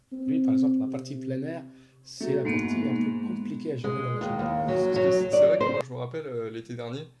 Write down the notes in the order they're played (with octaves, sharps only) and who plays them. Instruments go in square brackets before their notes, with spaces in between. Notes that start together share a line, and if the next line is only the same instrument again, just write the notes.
[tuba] C4
C3
[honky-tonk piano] F#3 A3
[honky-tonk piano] G#2 [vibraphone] G#3 A#3 B3
[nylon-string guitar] G#3
D#2
D#2
F#3
F#3
D5
C5